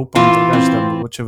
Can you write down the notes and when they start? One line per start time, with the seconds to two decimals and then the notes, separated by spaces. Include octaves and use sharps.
0.15 E3 F4
0.53 C4